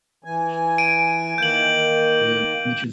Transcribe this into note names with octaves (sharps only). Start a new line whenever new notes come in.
E3 G#5
D7 D#7
D#3 A#3 G6 F#7